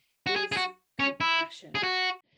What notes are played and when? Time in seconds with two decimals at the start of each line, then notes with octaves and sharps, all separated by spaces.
0.27 F#4
0.36 G#4
0.52 G#4
0.57 F#4
1.00 C#4
1.20 E4
1.75 G#4
1.83 F#4